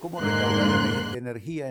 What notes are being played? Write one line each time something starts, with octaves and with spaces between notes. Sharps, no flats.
F2 G#2 D3 A#3 C6 F#6